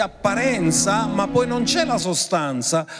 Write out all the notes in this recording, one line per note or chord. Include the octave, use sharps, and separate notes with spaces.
E3 B3 C#4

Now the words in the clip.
apparenza, ma poi non c'è la sostanza.